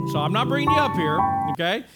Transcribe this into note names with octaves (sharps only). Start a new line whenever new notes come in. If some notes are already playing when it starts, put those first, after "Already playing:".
Already playing: C#3 E3 G3 B5
C#3
E3 G3
G2 A5 C#6
D3 A3 C#4
G2 G5 B5